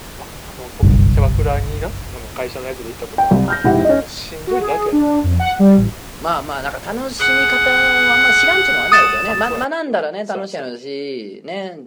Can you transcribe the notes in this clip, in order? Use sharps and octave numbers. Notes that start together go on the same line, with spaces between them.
F#1 B1 G2
G5
C2
F6 G6 A#6
F1 G#2 E4 G4 F#5
C#4 D#5
F#4
G#4
D4
F2
F#5
G3
A1
G#4 F#5
D#6 A6 E7